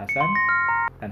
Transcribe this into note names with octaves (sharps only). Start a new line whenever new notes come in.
C#7
C6
A#6
F6
A#5